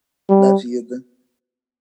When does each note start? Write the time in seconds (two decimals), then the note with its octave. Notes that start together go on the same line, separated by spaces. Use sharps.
0.29 G3